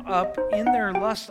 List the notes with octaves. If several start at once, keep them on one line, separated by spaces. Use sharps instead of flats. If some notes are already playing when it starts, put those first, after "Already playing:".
Already playing: B3
G4
D#5
D#4 C5
D#5
D#4 F#5
G4 G5